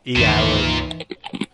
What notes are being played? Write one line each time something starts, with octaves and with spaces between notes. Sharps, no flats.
C#2 G2 A#2 D#3 E3 A#3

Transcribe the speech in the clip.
Y ya, güey.